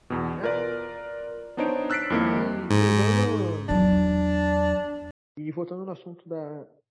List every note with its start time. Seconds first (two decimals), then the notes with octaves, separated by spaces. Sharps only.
0.10 E2 B2
0.43 F4 A#4 B4 D5
1.57 B3 D4 D#4 C5 C#5 D7
1.90 E6 F#6 A6 B6 C7 D7
2.10 F2 D#3 A#3 E4
2.70 G#2
3.68 E2 F#3 D4